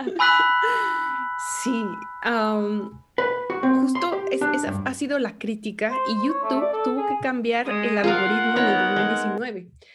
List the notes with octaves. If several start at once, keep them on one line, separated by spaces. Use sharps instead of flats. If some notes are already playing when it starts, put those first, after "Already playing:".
G#5 B5 E6 F#6 B6 F#7
B4
F#4
C4
C6
G4
D4
G2
C5
C5
C#5
A3
D5
A4
G#4
G#3 D#6
F4 A#4 F5 F#5
B3 D#4 C#5
G#3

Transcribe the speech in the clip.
Sí, justo esa ha sido la crítica y YouTube tuvo que cambiar el algoritmo en el 2019.